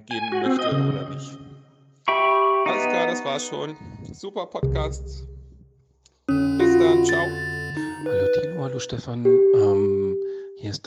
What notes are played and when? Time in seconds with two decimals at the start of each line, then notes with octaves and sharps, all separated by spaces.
0.11 G#5
0.32 F#4
0.46 C4
0.59 D#5
0.71 C#3
2.08 G4 E5 G5 B5 C#6
2.66 B3 D#4
4.63 C2
6.29 F2 D3 C#4
6.60 F4 F#4
7.09 A6
7.77 D#4
8.06 B4
9.25 G4